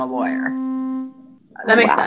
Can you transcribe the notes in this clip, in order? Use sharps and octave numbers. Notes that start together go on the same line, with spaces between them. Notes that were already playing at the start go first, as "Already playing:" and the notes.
C4